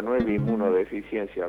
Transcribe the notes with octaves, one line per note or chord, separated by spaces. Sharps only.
A#3
G#3
C#3
A3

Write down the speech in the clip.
nueva inmunodeficiencia